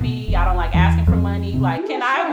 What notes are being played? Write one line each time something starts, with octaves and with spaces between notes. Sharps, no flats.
B2
F1
E2
F2
C3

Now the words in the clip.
me. I don't like asking for money. Like, can I shark.